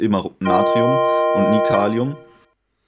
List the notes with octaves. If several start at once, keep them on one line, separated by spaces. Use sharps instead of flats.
F4 A#4 D#5 G5 C6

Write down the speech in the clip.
immer Natrium und nie Kalium.